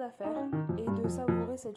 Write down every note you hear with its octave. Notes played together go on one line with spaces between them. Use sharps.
D#4
C#4
D#3
F2
G2
F2
F2